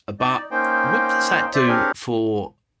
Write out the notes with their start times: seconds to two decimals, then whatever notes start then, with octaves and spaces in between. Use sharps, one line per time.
0.19 D#4 D5
0.51 A#3 C#4 D#4 C5 G5
1.54 C5 D5 E5
1.68 C4 D4 G4 G#4 A#4 C#5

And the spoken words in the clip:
But what does that do for